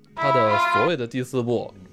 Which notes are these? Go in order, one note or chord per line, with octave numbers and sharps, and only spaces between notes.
E4
F4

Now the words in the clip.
它的所谓的第四部，